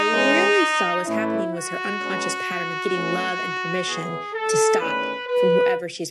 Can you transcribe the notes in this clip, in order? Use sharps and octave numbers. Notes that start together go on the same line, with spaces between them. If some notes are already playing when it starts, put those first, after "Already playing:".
Already playing: D#4
A2 E3 G#3 C#4
A2 E3 A3 C#4 E4
F#4
B2 G#3 C#4
B2 A3 C#4
A2 E3 B3 G#4
A4
E2 D#3 A3 C#4 B4
B4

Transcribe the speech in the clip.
really saw was happening was her unconscious pattern of getting love and permission to stop from whoever she's